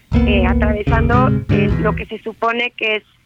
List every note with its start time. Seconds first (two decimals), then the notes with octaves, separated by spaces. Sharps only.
0.12 G#1 C#2 A#3 B3
0.87 G#1 D#2 C#3
1.10 D1 G#2 C3 G#3
1.49 G#2 D3 D#3 G#3
1.69 B1 E2 B2